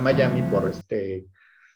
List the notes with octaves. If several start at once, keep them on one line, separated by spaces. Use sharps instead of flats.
F#1 C2 E3 F3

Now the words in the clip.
Miami por este